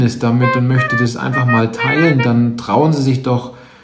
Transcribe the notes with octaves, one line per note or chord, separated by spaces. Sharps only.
C5
D#5
D5
D#5
D#5
A#4
A4
G4
A4
A#4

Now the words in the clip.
ist damit und möchte das einfach mal teilen, dann trauen Sie sich doch